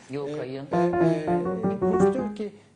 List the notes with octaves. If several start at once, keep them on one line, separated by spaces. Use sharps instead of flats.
F3 F4
F4
E3 E4
F3 F4
F#3 F#4
G3 G4
F#3 F#4
F#4
G3 G4
G#3 G#4